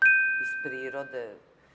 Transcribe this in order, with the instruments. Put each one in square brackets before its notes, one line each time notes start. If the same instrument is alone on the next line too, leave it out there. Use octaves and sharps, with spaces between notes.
[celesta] G6 D#7